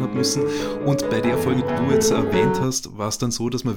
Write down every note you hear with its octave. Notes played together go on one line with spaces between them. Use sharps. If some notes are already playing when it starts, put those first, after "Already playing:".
Already playing: G#2
C#4 A4
D3 A4
G#3 B4
D3 C#5
G#3 B4
E2
A4
C#3
B4
E2
A3 A4
A4
C#4 G#4
G#4
F#3 A4